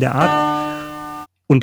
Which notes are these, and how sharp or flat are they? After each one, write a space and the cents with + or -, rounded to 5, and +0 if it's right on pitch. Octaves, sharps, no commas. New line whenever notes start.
D3 +30 D4 +35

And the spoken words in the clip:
der Art und